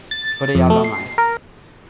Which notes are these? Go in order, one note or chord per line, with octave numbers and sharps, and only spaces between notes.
A6
F2
A3
C7
A#4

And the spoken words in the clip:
og det gjelder meg.